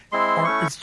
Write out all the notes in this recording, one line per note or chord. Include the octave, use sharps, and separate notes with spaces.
G#3 C4 E4 C6
A3 C#4 E4 C#6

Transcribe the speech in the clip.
are,